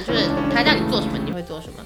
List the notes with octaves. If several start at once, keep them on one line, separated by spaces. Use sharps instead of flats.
C#2 C#3 E3 C#4
D4
C#4
D4
C#4
D4
C#4
C#2 C#3 E3 A3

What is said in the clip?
就是他让你做什么，你会做什么。